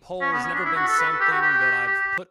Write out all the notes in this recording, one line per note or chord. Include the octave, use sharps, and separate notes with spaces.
C#4
B3
C#4
D4
E4
F#4
A4
B4
A4
G4
F#4
G4
G4